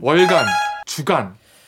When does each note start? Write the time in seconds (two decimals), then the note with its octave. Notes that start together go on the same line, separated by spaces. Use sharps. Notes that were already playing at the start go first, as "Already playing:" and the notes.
0.19 G#5
0.29 E5
0.38 F6
0.48 G#5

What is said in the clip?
월간, 주간